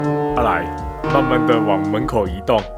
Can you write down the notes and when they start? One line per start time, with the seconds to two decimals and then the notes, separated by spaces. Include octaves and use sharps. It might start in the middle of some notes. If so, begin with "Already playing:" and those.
Already playing: D3
1.04 D#3